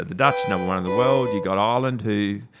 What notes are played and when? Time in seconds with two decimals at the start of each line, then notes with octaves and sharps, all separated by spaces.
0.20 B4 G5
0.85 D4 B4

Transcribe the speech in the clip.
uh, the Dutch, number one in the world. You got Ireland, who